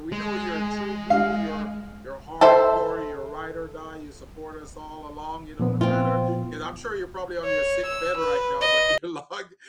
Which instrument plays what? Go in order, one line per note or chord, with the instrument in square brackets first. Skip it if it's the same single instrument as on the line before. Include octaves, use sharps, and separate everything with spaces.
[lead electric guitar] G#3
[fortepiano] F5
[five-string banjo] A4 C5 E5
[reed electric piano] A#2 F3 B3
[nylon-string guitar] C4 F4
[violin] C#5
E6
B4
D#5